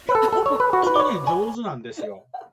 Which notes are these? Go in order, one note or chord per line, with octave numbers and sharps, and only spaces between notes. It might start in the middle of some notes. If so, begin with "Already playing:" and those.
B4
A4
A4
C#5
B4
F#4
B4
D5
C#5
G#5